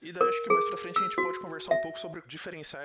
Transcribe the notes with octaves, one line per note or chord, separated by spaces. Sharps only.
A#4
G#4
E6
F#4
E5